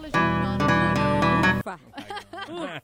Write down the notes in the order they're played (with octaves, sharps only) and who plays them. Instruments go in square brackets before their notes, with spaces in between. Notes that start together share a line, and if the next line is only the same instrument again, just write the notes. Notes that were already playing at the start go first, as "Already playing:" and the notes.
[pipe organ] E2 B2 G3 [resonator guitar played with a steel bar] E3
[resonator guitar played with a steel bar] D3
E3
D3
E3
F#3